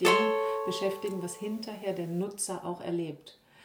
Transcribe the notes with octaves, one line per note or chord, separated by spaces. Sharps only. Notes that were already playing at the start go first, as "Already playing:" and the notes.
A4 C#5 C6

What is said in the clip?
dem beschäftigen, was hinterher der Nutzer auch erlebt.